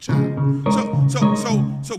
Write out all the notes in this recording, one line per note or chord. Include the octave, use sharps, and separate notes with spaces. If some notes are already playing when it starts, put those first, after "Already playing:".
C#3 F3 G#3
C#3
G#3 D#4 A#4 C#5
C#3
G#3 D#4 A#4 C#5
C#2